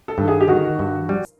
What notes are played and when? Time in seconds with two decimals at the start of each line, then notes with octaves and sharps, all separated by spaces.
0.08 A4
0.18 G2
0.28 G#4
0.40 G4
0.48 D#3 F#4
0.79 G2
1.09 G3